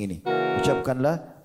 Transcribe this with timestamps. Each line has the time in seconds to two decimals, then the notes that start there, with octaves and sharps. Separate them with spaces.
0.24 C#3 E3 A#3 C#4 F#4 A#4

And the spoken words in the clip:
ini? Ucapkanlah,